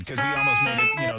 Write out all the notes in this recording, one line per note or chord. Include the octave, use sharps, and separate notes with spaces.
C#4
G#4
A#3
A4
E4